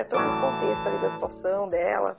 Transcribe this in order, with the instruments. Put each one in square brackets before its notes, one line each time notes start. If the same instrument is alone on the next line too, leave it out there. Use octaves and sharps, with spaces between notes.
[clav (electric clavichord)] A2 F#3 C#4 [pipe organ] E3 [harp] D5 [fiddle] A5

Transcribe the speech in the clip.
É todo o contexto ali da situação dela.